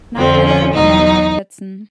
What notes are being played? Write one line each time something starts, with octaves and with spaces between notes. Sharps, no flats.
F2 D3 F3 C4
C#4
E2 B2 F#3 D#4